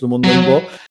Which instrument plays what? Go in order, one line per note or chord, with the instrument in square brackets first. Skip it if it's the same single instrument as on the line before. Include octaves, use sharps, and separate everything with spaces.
[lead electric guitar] F#3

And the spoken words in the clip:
do mundo do handball.